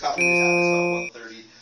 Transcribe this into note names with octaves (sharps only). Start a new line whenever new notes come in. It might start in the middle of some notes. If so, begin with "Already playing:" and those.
F3 D7 D#7